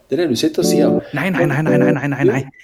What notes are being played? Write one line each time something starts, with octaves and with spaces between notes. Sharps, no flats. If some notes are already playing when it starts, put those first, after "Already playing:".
F3 A3 D4 F#4
F#3 B3 D4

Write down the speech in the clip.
Det er det du sitter og sier. Nei, nei, nei. nei, nei, nei, nei, nei.